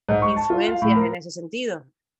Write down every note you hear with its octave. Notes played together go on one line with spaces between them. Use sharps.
G#2
C#6
A5
F4
F5
A2
A#4